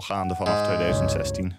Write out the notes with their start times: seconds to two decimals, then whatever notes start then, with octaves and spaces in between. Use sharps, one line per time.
0.16 F#5
0.46 G#2
0.85 G#1 C#2 G2 C#5